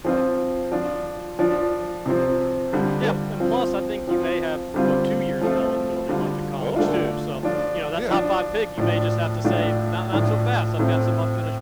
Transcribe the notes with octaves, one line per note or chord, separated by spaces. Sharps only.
F3 C4 F4
F3 D4 F4
F3 D4 F4
C3 F3 C4
D3 G3 F4
F3 C4 F4
F3 C4 F4
D3 G3 C4 F4
F3 A3 C4 F4
D3 G3 F4
D3 A3 D4 F4
F3 D4 F4
F3 D4 F4
A2 F3 D4
A2 A3 D4 F4
A2 F3 D4 F4
A2 A3 C4 F4